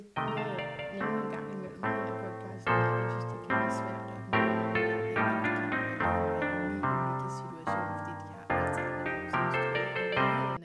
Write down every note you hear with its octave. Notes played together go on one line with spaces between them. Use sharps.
C3 D#3 A3 D#5 G5
A#5
F5 A5
D5 F5
D5 F5
D3 A3 C4
A2 A3 C4
A#2 F3 A#3 A4 C5
A2 G3 C4
A2 A3 C4 G4 A#4
F4 A4
A2 G3 A#3 D#4 G4
D4 F4
C4 D#4
F2 D#3 A3 C4
D4
C3 G3 C4
G2 D#3 A#3
F2 C3 F3 A#3 D4 F4
D4 F4
D#4 G4
C3 F3 A#3 G4 A#4
A4 C5
A#4 D5
A4 C5
D5
C3 G3 C4 C5 D#5